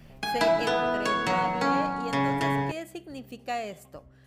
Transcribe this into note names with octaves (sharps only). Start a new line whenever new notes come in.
G#5
E4
B3
C#5
F#3
C#4
C#3
C#3